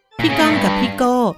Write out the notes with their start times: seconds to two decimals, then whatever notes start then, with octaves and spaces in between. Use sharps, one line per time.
0.19 A#2
0.29 C#3
0.39 A3
0.49 G2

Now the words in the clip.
พี่ก้องกับพี่โก้